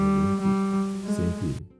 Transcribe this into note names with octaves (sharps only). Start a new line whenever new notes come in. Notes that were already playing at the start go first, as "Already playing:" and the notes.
Already playing: G3
G3
G#3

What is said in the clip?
alguém que sempre,